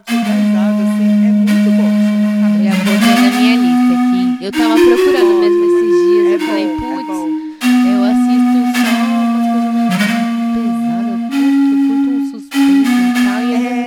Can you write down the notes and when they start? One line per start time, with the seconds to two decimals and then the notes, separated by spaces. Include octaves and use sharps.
0.09 A#3
0.24 G#3
1.47 G#3
2.70 F#3
2.85 G#3
3.01 A#3
3.16 B3
3.32 B3
4.54 D#4
4.75 F4
4.95 F#4
5.16 F4
6.39 D#4
7.62 B3
8.74 B3
8.85 A#3
9.90 F#3
9.98 G#3
10.08 A#3
11.31 C#4
12.53 C#4
12.84 B3
13.15 B3